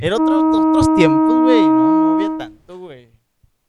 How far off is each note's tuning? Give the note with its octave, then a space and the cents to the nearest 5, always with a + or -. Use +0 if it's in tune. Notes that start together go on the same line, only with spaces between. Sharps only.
D#4 +25